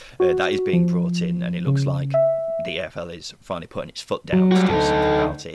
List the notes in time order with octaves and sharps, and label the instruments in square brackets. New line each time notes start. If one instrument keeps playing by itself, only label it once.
[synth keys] F#4
F3
C#3
E5
[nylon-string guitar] F#3
[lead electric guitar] G3 F#4
[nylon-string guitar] D2 G#2 [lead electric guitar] D#4 A4